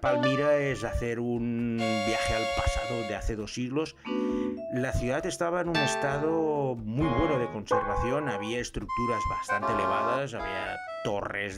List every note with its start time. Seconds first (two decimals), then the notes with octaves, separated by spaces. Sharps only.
0.06 D4
0.23 D5
1.79 C#5 F5
4.05 A3 B3 C#4 D4 F#4 B4
4.57 E5
5.75 A3 G4 A5
7.00 E2 A#2 D#3 G#3 C#5 C6
7.71 B4 G5 G#5 C6 C#6 G6
8.89 C6
9.49 C5 F#5 G5
9.61 A3 C#4 F4 G4
10.39 E4 G#4 F5
10.66 F#5
10.87 E5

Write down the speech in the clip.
Palmira es hacer un viaje al pasado de hace dos siglos. La ciudad estaba en un estado muy bueno de conservación, había estructuras bastante elevadas, había torres